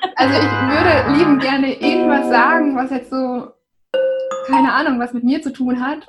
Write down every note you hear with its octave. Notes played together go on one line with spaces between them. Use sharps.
G#2 B4 C5 F#6
E2 G#2 A3 E4 C5 A5
D3 G#3
B3 E4 G4 C5 D#5 F#5
C5
D#6
A#5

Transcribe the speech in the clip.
also ich würde lieben gerne irgendwas sagen, was jetzt so, keine Ahnung, was mit mir zu tun hat.